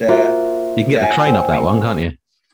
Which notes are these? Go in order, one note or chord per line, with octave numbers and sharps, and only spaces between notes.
A#3 F4 F#4 C5 E5
F#5 G#5
C4